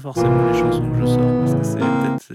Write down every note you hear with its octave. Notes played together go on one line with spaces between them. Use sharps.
A1 C3 E3 A#3 F4
A#1 B2 D#3
B3
A2 C#3 E3
A#3 C4